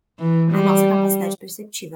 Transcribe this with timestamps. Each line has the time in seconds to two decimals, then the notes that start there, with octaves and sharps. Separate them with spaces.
0.19 E3
0.51 G3